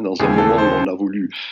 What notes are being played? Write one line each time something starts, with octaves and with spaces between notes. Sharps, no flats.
D#2 C#3 E3 C4 G#4
A4
C5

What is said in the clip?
dans un moment où on a voulu